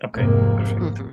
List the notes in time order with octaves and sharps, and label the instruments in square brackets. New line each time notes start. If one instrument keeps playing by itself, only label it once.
[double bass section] F1 G#2 C3 A#3